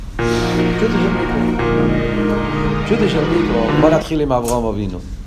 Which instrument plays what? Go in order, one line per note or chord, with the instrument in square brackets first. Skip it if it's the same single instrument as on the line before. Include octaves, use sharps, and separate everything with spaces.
[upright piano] A#2 [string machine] F3 A#3 D#4 F#4 A#4
[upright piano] A#2 [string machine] D3 G#3 D#4 A#4 D#5
[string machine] F3 G#3 D#4 F#4 B4
[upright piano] D3
D#3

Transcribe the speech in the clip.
פשוטו של מיקרו. פשוטו של מיקרו, בוא נתחיל עם אברום אבינו.